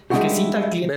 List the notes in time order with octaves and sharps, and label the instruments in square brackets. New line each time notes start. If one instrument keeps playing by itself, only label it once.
[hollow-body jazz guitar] G3 G#3 D4 E4 F#4 G4